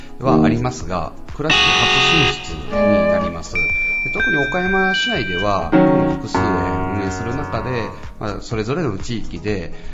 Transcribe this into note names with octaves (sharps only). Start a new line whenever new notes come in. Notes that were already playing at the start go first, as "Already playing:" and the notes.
D#2
F#4 G#4
G#3 D5
D7
G6
F#7
D#3 F#3 C#4
F#2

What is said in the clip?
はありますが倉敷初進出になります、で特に岡山市内ではもう複数園運営する中で、まあ、それぞれの地域で、